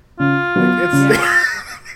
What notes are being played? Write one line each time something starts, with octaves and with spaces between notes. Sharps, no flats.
C#3 F4
F#3 B3
C#3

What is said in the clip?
Like it's Yeah.